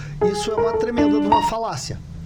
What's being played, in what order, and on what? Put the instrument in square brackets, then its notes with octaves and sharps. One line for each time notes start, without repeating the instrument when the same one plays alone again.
[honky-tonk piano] G#4
A#4
A4
D4
A#5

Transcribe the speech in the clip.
Isso é uma tremenda de uma falácia,